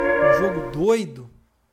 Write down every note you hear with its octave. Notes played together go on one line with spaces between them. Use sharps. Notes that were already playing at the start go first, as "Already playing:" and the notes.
Already playing: D4 F4 A#4 C#5
D5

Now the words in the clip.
um jogo doido.